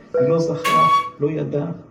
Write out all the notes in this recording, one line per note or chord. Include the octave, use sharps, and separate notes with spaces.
B4 E5
C#6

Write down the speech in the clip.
היא לא זכרה, לא ידעה,